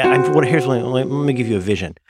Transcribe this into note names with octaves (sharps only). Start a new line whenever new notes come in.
C4 F#4